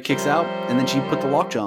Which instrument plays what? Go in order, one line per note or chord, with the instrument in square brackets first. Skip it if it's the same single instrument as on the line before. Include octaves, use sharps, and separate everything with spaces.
[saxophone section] F3 G3 C#4 A#4 C5 E5